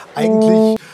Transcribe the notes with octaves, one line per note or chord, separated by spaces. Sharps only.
A3